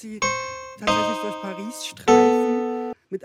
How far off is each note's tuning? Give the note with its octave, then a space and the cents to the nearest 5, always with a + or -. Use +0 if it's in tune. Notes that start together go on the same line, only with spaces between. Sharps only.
C5 +0 C#6 -15
D#4 +0 C5 +0 D#5 -10
B3 +0 A4 +0